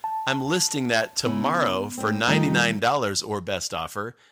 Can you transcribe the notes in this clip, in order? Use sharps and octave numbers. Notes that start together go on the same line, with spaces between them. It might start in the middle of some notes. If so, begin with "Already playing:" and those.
A5
C#3 B3 C#4 E4
A2 C4
F2 D#3 G3 A3 D#4